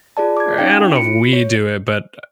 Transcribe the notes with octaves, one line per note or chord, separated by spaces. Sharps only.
F4 G#4 D5 A5
D6 G#6
C#4 D#4 F5 G5
F4 C#7 D7
C#5